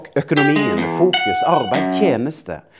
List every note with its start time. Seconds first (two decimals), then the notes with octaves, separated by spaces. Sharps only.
0.37 G4
0.56 G#3
0.78 E2
1.14 F#5
1.75 F#2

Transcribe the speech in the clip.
økonomien, fokus, arbeid, tjeneste,